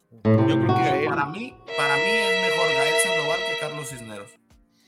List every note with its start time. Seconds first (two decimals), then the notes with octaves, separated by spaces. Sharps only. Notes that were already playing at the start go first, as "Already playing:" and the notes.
0.25 A2
0.38 C3
0.69 F#4
1.71 A#4 E5